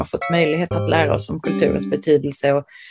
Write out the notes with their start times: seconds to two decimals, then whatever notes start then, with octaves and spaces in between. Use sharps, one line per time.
0.21 C#5 F5 E6 B6 C#7
0.71 G#2 G4 C5
1.44 G3 C#4 D4 G4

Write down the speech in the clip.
och fått möjlighet att lära oss om kulturens betydelse och